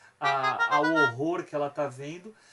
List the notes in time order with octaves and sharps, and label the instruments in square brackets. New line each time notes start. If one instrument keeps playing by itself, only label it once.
[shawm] G4
G#4
A#4
C5
B4
A#4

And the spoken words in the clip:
a, ao horror que ela está vendo.